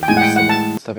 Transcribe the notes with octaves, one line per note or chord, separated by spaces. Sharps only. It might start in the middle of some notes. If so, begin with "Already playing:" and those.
G5
A2 E3 G#3 G#5
F#5
G5
F#5
A5